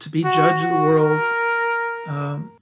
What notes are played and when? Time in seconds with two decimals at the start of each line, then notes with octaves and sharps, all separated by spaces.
0.25 F#4
0.60 F#4
0.97 A#4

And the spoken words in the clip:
to be judge of the world. Um,